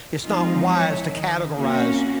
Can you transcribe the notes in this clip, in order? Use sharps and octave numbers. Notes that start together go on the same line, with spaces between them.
F3 G#3 C4 D#4 F4
E4 C#5
D#3
A#3 C4 C#4 F#4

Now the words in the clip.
It's not wise to categorize